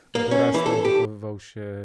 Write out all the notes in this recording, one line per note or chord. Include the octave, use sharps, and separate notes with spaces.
A#3
C#4
E3
A4
G4